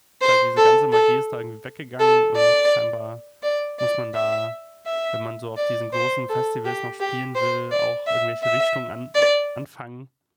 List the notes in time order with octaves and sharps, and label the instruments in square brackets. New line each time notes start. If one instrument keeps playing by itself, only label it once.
[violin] C5
A4
A4
A4
D5
D5
D5
E5
E5
D5
C5
A4
G4
G4
C5
D5
E5
E5
D5